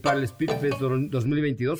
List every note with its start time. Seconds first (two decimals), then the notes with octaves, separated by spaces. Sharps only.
0.06 D4 C5 D5 F5 C6
0.48 B1 D3 G5
0.72 C#4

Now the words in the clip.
para el Speedfest do- 2022.